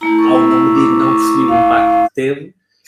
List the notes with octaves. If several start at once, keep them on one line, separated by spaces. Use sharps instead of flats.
A3 E4 A#5
C#6
E6
E6
D6
C#6
F5
F5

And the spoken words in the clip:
ao não medir, não percebi o impacto que teve,